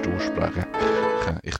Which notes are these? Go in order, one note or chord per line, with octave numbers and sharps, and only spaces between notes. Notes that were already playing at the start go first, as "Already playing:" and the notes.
Already playing: A2 E3 A3 C#4 D#4
C#4
D#4
A4
A2 E3 A3 G#4
B4
A4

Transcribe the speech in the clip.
aussprechen. Ich